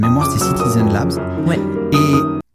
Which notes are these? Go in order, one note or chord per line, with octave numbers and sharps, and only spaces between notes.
F2 D#6
C#3 D6
F#3 E6
A#3 D#6
F2
C#3
F#2
D#3
G3
A#3
F#2 D#6
D#3 D#6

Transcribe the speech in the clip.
mémoire c'est Citizen Labs. Ouais. Et